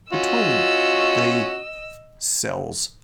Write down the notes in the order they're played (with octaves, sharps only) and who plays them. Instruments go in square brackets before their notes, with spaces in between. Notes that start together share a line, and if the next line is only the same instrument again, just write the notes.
[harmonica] C#4 F4 F#4 [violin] D#5 E6